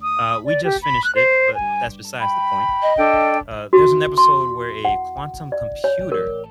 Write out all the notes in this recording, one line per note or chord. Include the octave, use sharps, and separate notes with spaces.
D#6
D5
G4
B5
F#6
C5
G#5
G5 B5
D#5
D4 A4 G5
F#4
C6
F#5
D5
C#5
A#4